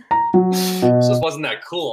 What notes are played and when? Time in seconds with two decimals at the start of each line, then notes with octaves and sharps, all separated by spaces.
0.11 A#5
0.34 F#3
0.82 B2